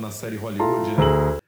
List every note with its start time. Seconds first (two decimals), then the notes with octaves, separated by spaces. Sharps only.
0.59 E4 F4 A4 A5 A#5 C6
0.98 D2 G#4 A#5 E6 F#7